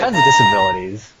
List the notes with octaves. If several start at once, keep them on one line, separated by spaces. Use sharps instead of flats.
A#5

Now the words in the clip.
tons of disabilities.